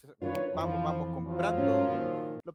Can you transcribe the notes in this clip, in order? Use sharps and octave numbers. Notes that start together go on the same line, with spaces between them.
D#3 D4 F4 B4 C#5
F2 E3 F3
F3 F#3 F4
G#2 C#4
A#2 D#3